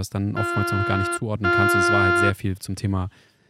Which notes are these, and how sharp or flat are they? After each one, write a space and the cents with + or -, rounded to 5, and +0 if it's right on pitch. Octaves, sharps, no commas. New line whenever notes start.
F4 -20
F4 -10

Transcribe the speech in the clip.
es dann oftmals noch gar nicht zuordnen kannst. Und es war halt sehr viel zum Thema